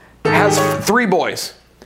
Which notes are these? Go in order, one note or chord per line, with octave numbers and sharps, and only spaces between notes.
G#2 D#3 A4
G#4
G4
C#5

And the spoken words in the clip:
has three boys.